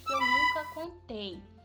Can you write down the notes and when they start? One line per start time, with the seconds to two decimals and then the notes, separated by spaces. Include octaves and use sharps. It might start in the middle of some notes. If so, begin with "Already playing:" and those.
0.07 E6
0.14 D6
0.20 B5